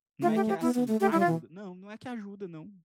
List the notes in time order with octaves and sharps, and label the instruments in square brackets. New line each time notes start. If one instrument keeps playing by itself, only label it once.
[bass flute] A3 [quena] F4
[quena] G4
G4
[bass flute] B3 [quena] E4
[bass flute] B3
A3
[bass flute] A3 [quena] G4
[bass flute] G3 [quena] E4
[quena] F4
[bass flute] E3